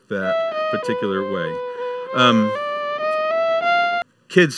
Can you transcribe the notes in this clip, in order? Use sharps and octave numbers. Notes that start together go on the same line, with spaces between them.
E5
D#5
B4
C5
B4
B4
C5
D5
D#5
E5
F5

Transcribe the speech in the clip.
that particular way. Um, kids,